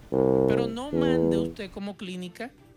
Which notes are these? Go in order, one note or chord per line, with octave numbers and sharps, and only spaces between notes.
C2
E2